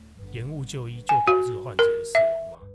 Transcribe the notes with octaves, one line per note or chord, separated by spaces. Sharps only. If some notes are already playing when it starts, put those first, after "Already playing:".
G#5
F#4
A#4
E5